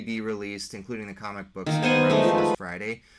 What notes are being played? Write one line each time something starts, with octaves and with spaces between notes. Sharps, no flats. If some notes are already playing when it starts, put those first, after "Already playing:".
D#3 A#3
B3 C5 F#5 G#5
G#3 A3 D#4
F3
B4